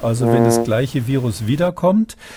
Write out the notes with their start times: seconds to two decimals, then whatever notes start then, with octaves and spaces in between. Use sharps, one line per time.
0.20 A#2